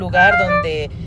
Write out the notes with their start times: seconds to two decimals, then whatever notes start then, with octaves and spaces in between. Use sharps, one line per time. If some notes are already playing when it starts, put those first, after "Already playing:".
0.15 G5
0.31 F5
0.48 D5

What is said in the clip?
lugar donde